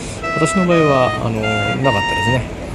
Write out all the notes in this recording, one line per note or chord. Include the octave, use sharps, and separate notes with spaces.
E5
D#5
F5
A#5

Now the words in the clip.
私の場合はあのなかったですね。